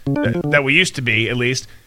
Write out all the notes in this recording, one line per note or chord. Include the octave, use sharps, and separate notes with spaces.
C#3
D4
A#2
F3
D3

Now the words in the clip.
that, that we used to be, at least.